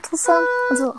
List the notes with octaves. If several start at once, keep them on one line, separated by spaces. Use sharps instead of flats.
B4